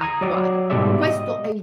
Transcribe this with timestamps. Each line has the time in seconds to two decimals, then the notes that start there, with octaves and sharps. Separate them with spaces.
0.01 A#5 D#6 G#6
0.21 F#3 D5 E6
0.70 G#2 B2 G3 D5 E5
1.01 D#5